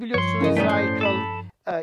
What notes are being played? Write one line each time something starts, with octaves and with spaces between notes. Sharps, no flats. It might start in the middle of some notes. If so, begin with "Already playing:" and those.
G2 F3 C#5 C6
C#3 E3 C#4 A#4 D#5
B2 G3 A3 B3 C#4 D#4 D5
A2 C5
A4 A5 B5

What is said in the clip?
biliyorsunuz İsrail kralın e,